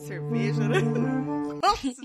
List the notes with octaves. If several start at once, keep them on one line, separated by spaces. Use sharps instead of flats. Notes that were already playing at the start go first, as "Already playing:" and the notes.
Already playing: D3
A#3
A#3
A#3
A#3
C4
D4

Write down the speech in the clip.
de cerveja, né? gosto